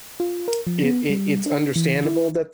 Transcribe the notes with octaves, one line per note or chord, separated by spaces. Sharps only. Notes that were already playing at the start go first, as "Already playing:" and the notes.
F4
A#4
F3
B3
G3
D4
E3
E4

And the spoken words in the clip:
it, it, it's understandable that